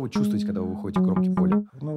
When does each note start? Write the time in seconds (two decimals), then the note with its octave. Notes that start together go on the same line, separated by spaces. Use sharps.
0.15 G#3
0.96 F#3
1.16 F#3
1.37 F#3
1.52 G#3